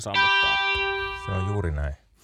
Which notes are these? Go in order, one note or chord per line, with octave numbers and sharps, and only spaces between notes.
G4 B5 G6 D7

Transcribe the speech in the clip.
sammuttaa. Se on juuri näin.